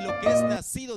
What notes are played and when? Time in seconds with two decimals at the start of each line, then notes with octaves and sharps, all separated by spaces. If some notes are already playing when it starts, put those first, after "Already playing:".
Already playing: F5
0.09 D5
0.26 A#2 D#5